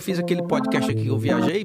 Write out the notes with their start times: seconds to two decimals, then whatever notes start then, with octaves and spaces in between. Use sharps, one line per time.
0.10 F3
0.50 A3 C4
0.89 A2
1.29 F#3 A#3 D#4